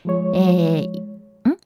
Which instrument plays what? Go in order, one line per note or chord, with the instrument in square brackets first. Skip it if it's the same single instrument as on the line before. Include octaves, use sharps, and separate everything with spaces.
[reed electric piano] F3 G#3 C#5